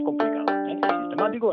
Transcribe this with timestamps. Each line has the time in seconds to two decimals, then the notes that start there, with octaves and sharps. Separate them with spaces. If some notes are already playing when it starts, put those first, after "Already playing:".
Already playing: D4
0.20 A3
0.48 G3
0.83 G3
0.89 F3
1.18 A3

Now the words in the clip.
complicado, ¿eh? es sistemático,